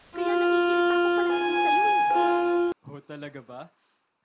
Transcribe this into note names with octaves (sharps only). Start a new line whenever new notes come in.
F4
G#5
F4